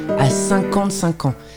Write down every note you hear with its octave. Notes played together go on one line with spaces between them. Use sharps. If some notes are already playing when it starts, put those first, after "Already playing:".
Already playing: D#3
G3 D#5
E5
G3
B3
G3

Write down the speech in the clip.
à 55 ans,